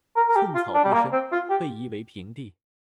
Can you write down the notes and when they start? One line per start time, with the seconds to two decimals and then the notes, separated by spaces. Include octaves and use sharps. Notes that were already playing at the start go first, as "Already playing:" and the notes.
0.16 A#4
0.29 A#4
0.36 G4
0.55 F4
0.74 D4
0.84 G3
0.93 A#3
1.12 C4
1.32 F4
1.50 G4